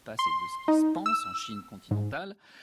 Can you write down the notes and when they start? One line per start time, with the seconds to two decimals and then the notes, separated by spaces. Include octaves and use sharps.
0.19 C6
0.68 D#4
1.06 E6
1.91 G#2